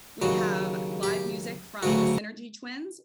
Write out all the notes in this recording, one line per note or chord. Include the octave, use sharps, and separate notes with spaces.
D#2 C#3 F#3 F#4
G4
D2 C#3 F#3 A3 F#4